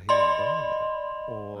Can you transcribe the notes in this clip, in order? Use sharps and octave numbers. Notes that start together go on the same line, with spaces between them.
D5 D#5 B5 C6